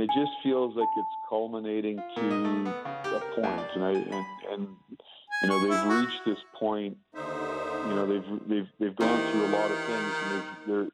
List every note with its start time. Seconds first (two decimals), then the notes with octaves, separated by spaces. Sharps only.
0.09 G#5
0.81 A5
1.98 F4
2.16 A#2
2.31 D#5
2.45 A3
2.65 B3
2.85 C#3
3.04 G4
3.21 A#4
3.43 D#2
3.58 D5
3.95 G#5
4.12 B5
5.30 G#5
5.50 C#6
5.69 E4
5.89 F#4
7.15 D#2 D3 D#4 C5 E5
9.00 D#3 E3 A#3 D#4 G4 C5